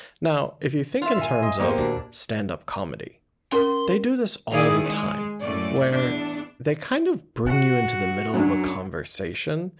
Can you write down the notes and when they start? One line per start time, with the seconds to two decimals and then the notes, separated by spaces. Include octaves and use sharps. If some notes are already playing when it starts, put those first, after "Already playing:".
1.02 F4 E5
1.17 A#2 G#5
1.43 D#5 C6
1.60 G#2 F3 A#3 B3 G4 C5
1.78 D#2 A#2 D4 F#4
3.52 C#4 A#4 C6
4.51 D#3 E4 G#4 D5
4.82 G#3
5.39 F#2 A2 A3 D5
5.91 E2 D4
7.46 F#4 F#5
8.34 F#2 F#3 D4